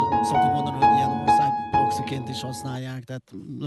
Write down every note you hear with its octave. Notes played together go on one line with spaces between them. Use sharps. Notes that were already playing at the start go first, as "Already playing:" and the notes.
Already playing: A#5
G#5
F#5
G#5
G#5
G#5